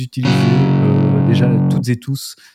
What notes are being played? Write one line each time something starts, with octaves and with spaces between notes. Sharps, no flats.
C#3 F#3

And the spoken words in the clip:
utilisez déjà toutes et tous